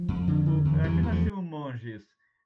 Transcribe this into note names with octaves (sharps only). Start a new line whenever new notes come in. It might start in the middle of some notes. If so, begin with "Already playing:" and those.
Already playing: F3
F2
D3
D3
E2
E2 E3 G3
E2
F3 A3